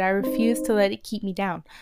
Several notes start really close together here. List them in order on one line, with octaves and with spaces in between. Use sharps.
C4 C5 D#4